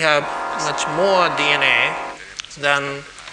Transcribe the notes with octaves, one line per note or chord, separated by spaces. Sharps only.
C3 D#3 G#3 B3 C#4 F4